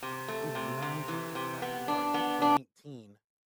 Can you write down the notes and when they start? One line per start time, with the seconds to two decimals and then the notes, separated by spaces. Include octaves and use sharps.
0.03 C3
0.28 A3
0.55 C3
0.82 C3
1.08 E3
1.35 C3
1.62 B3
1.88 D4
2.14 B3
2.42 D4